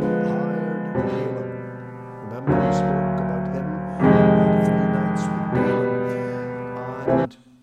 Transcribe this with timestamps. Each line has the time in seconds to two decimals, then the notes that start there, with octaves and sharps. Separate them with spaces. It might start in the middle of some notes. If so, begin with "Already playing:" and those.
Already playing: D3 F3 G#3 B3
0.94 B2 G3 C4
2.47 D2 D3 F#3 A#3 C#4
4.00 F2 C3 D#3 G#3
5.52 B2 G3 B3
7.06 C3 E3 A3 C4